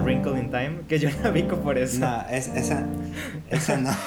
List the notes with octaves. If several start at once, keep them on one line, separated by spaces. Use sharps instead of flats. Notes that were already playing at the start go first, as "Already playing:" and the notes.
Already playing: D2 D3 G3 C4
D2 C3 G3
F2 D3 A#3